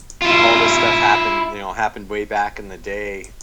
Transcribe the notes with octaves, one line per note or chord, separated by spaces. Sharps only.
E4 F4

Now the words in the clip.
all this stuff happened, you know, happened way back in the day.